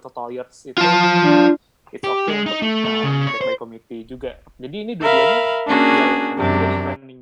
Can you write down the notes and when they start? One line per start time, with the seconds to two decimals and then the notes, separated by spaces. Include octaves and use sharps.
0.78 F4 A5
1.24 D4
2.04 G4
2.28 G#3
2.46 D#4
2.62 A3
2.85 A3
3.04 C#3
3.27 C#5
3.41 C5
5.02 A#4 E5 F5 B5
5.69 A#3 C#4 D4 F#4 G#4
6.38 F#2 C3 D4